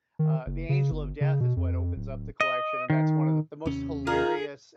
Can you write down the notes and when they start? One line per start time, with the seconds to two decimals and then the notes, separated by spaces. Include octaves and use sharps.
0.19 D#3
0.46 F#1
0.69 C#3
0.91 G1
1.21 C#3
1.40 B2
1.56 F2
1.96 D1
2.41 D#5
2.90 D#3
3.66 D#2 C3 C#4
4.07 F4 G#4 A#4